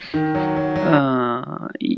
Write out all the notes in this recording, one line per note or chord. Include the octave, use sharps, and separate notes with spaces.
D#3
F#3
F#3
F#3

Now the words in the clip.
嗯，